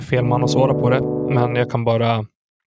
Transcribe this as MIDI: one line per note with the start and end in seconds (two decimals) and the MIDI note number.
0.15 1.79 38
0.15 1.79 47
0.15 1.79 50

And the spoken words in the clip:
fel man att svara på det, men jag kan bara